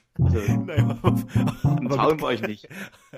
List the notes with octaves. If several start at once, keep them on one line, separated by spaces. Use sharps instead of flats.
F2 C3 E3
A#2 G3 A#3 C#4
A#2 G3 A#3 C#4
A#2 G3 C4
A#2 G3 C4
C#3 E3 A3 D4